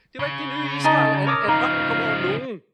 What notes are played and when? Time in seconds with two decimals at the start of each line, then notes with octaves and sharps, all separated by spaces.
0.19 C#3
0.84 D#4 D#5 G#5 A5
1.27 A#4 C#5 D6 D#6
1.48 C#3 F3 D#4 F5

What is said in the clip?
Det var ikke det nye i Israel, at, at ånden kom over nogen.